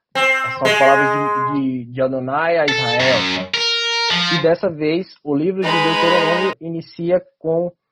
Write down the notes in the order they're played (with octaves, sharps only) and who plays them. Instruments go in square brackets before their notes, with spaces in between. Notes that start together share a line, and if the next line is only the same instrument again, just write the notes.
[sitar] C4
G#3
[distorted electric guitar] A4
F#2
A#4
F3
[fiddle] G#3 D#4 [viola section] B4 G#5 B5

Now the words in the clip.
Essas são as palavras de, de, de Adonai a Israel. E dessa vez, o livro de Deuteronômio inicia com